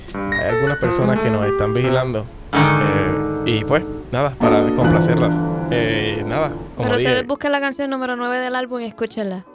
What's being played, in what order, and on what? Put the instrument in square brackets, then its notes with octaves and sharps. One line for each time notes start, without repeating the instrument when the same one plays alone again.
[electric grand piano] G2
A#6
A4
F#6
F3
G#3
A3
G4
C3
[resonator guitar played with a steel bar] G#2 D3 D#3
[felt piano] A#3 B3 D4 F#4 A4 D#5
G1 E3 F3 F#6